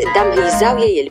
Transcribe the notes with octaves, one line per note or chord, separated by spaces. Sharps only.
A#3 D#4 G#4 B5
D5
F3 F#3 A#3 C5
G#3